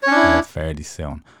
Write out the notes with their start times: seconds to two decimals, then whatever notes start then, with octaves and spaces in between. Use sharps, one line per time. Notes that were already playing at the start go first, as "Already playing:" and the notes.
0.03 C#5
0.07 C#4
0.11 D4
0.15 E4